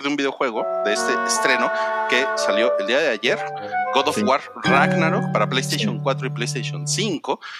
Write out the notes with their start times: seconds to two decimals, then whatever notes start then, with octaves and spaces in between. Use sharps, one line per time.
0.56 F#3 E5
0.96 A#3 F#4
1.36 A3 A5
2.36 D5
3.24 D3
3.39 G5
3.57 G#2
3.72 F#5
3.86 C5
4.03 G2
4.14 D#6
4.65 D3 F#3 D#4 G5 G#6